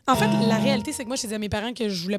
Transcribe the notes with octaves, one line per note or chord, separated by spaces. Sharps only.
C#2 C#3 E3 A#4